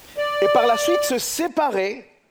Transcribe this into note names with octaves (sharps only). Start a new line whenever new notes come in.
D5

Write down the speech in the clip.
et par la suite se séparer